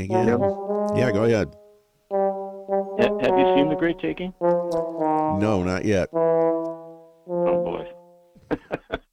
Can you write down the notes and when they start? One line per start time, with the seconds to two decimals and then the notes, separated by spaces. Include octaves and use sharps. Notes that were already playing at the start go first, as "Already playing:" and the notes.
0.11 F#3
0.40 G3
0.68 G#3
2.11 G3
2.70 G3
2.98 G#3
3.27 F#3
4.42 F3
4.71 E3
4.99 D#3
6.15 E3
7.29 F3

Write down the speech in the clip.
again. Yep. Yeah, go ahead. Have you seen The Great Taking? No, not yet. Oh, boy.